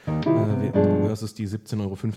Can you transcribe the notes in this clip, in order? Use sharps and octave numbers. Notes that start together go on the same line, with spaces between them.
D#2 D#3
C3 D#3 E4 F4 G4
C3 B3
G2 B2 F3 G#3 D4 G#4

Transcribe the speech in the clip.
versus die 17,50 Euro